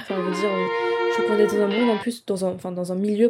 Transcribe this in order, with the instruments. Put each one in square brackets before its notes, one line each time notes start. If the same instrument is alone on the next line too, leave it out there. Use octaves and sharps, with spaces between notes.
[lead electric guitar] G4 [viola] G#4
[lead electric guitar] F4
D#4
F4
[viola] A#4
[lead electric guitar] D#3
F3
G3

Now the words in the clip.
Enfin, je veux dire, je trouve qu'on est dans un monde en plus, dans un, enfin, dans un milieu,